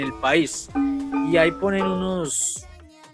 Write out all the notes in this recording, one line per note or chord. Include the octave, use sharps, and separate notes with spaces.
E4 A4
C#4 A4
C#4 A4 E5 A5
A4 B4 E6
G#4 A#4 B4 C#5 A5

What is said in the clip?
el país. Y ahí ponen unos,